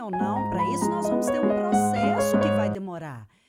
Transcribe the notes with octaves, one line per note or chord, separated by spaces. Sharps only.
G#5
G#2
A#5
F3
B5
G#3 A#5
D#5
B3
C#5
G#3
D#5
G#2 F#5
F5
G#3
C#5
G#2
C#5